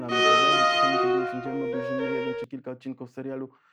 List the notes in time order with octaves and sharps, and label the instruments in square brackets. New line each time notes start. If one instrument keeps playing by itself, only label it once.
[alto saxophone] F#4 [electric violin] D#5
[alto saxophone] A4
F#4
F4
F#4
F4
A#4
C#5
A#4
A#4